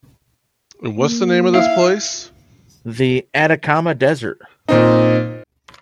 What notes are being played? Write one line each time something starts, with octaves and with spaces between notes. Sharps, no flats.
A#3
E4 E5 F5
A#2 C4 D#4